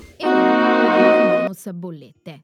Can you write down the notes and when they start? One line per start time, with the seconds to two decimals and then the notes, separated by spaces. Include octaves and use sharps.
0.24 A#3 C4 D#4 F#4
0.95 D#5